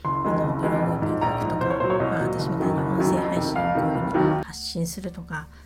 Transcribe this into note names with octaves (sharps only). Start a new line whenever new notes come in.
F#1 C6
F2 D#3 G#3
F#1
F2 D#3 G#3
A#1
G#2 F3
A#1 A#5
G#2 F3
C2 C5
C#5
A#2 F#3 C5
C#5
C2 D#5
A#2 F#3
F#1
F#2 D#3 F#3
F#1
F#2 D#3 F#3
F2
C3 D#3
F2 F5
C3 D#3
F1
D#2 D#3 F#3